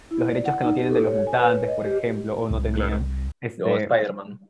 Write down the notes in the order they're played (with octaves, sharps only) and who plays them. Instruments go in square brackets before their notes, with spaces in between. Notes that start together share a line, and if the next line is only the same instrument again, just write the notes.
[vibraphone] E4
D5
F#5
D#4
G4
A4
C#5
G#5
B4
C#5
D#5
G4
[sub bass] C2